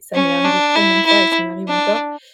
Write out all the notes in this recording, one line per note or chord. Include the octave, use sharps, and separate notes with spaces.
C#4
D4
E4
E4
D4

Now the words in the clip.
Ça m'est arrivé tellement de fois et ça m'arrive encore